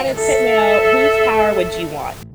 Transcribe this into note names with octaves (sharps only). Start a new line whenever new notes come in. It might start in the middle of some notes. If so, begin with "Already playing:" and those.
A4 E5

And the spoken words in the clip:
I wanted to know whose power would you want